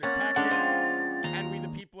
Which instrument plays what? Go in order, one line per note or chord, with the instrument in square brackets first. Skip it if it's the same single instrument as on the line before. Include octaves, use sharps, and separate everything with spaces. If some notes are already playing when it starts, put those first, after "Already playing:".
[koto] A#3 C#4 [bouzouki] C4 F#5 [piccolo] A6
[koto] G#3 D4 [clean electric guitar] C#4 F#5 [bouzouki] A4
[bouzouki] F3 C4 F4
[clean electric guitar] D#2 [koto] A#5